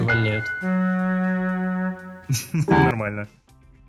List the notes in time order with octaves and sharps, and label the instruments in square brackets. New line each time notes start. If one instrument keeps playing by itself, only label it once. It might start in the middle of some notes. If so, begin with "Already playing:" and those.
[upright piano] F#6 C7
[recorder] F#3
[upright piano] E2 G3 [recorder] E4